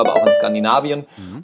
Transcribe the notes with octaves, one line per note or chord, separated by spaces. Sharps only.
F#5
E5
D5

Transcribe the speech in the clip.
aber auch in Skandinavien mhm.